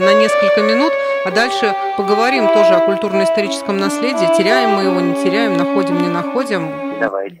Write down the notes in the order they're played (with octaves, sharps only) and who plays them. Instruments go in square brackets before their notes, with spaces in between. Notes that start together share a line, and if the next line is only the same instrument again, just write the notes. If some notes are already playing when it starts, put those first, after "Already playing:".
Already playing: [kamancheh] C#5
D5
C#5
G4
G4
E4
E4
C#4
D4
E4
G4
C#4
D4
C#4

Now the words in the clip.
на несколько минут, а дальше поговорим тоже о культурно-историческом наследии. Теряем мы его, не теряем, находим, не находим. Давайте.